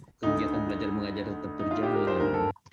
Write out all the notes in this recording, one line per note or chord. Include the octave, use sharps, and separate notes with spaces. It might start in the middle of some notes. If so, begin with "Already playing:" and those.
D2 D3 D#4
D#4
F4
G4
A#4
C5
D2 D3 A#4
A4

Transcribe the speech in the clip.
kegiatan belajar mengajar tetap berjalan